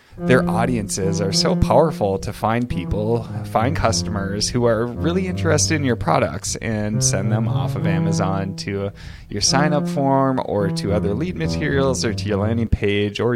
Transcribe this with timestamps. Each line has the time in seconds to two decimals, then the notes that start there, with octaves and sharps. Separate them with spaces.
0.19 F3
1.02 E3
1.31 F3
2.71 E3
3.27 G#2
3.56 G2
3.84 F2
4.97 F2
5.25 G2
6.93 C3
7.23 A#2
7.50 C#3
7.78 E3
9.47 F3
10.60 E3
10.88 F2
11.44 E2
11.72 F2
12.01 G2
12.29 G2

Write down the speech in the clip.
their audiences are so powerful to find people, find customers who are really interested in your products and send them off of Amazon to your sign up form or to other lead materials or to your landing page or